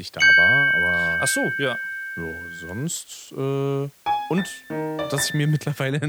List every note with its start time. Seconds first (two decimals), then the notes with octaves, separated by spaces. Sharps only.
0.19 G6 C#7 F#7
4.06 G#5
4.38 A6
4.70 D#3
4.99 D5
5.18 A6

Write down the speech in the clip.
ich da war, aber Ach so, ja. Ja, sonst äh, und dass ich mir mittlerweile